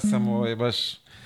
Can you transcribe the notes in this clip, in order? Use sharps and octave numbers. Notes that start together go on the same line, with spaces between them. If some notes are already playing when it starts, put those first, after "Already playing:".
G#3